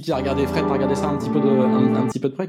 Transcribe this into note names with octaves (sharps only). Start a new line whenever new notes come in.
E2 C#3 G3 D4
A#2 A3 D4 G4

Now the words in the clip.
Qui a regardé Fred? T'as regardé ça un petit peu de un, petit peu de près?